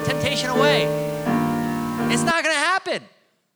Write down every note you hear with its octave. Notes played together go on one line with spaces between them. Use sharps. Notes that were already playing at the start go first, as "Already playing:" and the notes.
Already playing: D#3 A3 D4 A4 D5
D#3 A3 D4 A4 D5
G2 D#3 A#3 F4
G2 D#3 A#3 F4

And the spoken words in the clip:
temptation away. It's not going to happen